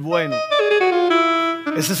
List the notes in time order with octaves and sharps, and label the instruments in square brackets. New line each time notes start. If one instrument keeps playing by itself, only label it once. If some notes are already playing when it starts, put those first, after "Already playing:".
[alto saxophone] D#5
D#5
D5
G#4
G#4
F#4
F4
E4
D4
D#4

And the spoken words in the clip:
bueno. Ese es